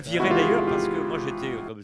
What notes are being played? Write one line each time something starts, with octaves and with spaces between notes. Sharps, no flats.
E2 C3 D#3 G#3 E4 F#4
F4 G4
F#4 G#4
F4 G4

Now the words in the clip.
viré d'ailleurs, parce que moi j'étais comme